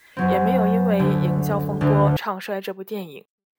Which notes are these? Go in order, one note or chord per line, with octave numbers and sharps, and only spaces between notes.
F#2 F#3 C4
D2 D3 A3
D2 D3 A3